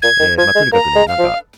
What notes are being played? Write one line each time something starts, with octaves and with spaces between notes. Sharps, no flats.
A#2 G#6
D#3
F3 G#6
G#3
A#3 A#5
G#3
F5
F3